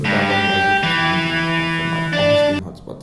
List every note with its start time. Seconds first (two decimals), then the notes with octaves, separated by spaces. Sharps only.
0.05 G2
0.30 G4
0.83 E3
2.13 D4